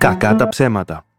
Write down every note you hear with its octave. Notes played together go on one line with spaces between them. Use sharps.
F#3
A3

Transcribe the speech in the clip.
Κακά τα ψέματα.